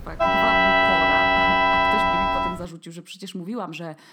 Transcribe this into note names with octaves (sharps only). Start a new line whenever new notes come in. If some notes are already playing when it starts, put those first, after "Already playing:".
F#2 E5 G5 B5